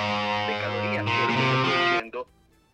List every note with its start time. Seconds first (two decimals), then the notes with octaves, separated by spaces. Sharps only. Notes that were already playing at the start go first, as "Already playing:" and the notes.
Already playing: G#2
1.07 A#2
1.29 A#2
1.36 C3
1.64 F3